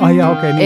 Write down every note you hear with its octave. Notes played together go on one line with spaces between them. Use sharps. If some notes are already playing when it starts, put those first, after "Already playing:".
Already playing: C4
D#3 F5 G5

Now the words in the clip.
Ah, jaa, okay, niin,